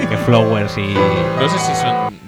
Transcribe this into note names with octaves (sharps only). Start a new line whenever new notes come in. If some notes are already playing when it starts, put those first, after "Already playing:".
Already playing: A2 E3 G3 C#5 D5
D5
C5
A2 E3 G3 B4
C5
D#5
F#5
F#5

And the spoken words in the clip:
que Flowers y. No sé si son.